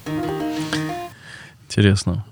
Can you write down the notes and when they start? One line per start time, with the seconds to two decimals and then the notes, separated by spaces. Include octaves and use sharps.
0.06 D#3 D#4
0.17 F4
0.23 D#3
0.28 G4
0.39 A#3 D#4
0.56 D#3
0.73 D#3
0.89 F4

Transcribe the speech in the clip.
Интересно.